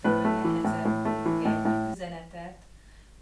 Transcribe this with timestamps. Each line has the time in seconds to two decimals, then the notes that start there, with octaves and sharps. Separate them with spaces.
0.04 A2 B4
0.25 A3
0.45 E3
0.65 A2
0.85 A2
1.05 A3
1.26 E3
1.45 A2
1.65 A2